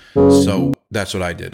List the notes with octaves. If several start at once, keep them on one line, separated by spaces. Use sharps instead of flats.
F#2 C#3 F#3 C#4 B4
C#3 B3